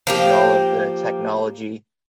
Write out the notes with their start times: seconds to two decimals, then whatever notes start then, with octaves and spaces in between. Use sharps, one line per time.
0.07 F3 A#3 G4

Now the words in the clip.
and all of the technology.